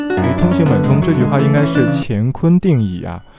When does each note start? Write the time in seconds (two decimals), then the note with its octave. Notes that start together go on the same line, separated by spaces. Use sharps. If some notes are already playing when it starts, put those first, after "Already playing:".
Already playing: D4
0.10 F#4
0.17 F#2
0.24 E4
0.38 F#2 D4
0.51 C#4
0.66 D3 B3
0.84 G#3
0.90 F#2
1.02 F#3
1.14 D3
1.21 G#3
1.39 E3 A3
1.57 C#4
1.63 E3
1.75 D4
1.87 C#3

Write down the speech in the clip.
哎，通行本中这句话应该是乾坤定矣啊。